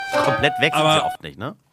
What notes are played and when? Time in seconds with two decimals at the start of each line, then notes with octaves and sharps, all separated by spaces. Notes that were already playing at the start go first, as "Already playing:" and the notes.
Already playing: G5
0.13 C4 D4
0.24 C#4 D#4
0.45 F#5